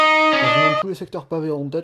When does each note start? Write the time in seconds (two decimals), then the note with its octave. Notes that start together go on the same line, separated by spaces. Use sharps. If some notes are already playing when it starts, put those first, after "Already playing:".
Already playing: D#4 D#5
0.33 C#4
0.43 D4 D#5